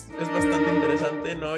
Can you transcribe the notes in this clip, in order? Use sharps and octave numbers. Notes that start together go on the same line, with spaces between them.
D4 D#4 A#4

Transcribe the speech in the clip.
es, bastante interesante, ¿no?